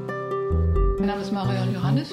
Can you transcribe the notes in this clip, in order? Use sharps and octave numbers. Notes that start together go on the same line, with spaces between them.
E2
F#1
G3
B2
C#3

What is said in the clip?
Mein Name ist Marion Johannes,